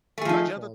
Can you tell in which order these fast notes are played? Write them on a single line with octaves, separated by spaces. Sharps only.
A3 G#4 F3 D#4